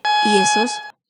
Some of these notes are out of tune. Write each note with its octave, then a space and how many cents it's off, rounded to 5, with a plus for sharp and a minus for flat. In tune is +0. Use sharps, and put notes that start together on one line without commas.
G#5 +20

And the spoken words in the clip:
y esos